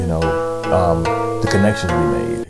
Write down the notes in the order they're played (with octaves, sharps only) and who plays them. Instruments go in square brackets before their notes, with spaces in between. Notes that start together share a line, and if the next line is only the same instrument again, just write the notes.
[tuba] A2 [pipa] E3
[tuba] A2 [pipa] E3
[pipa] A#3
C#4
[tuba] A#2 [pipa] F3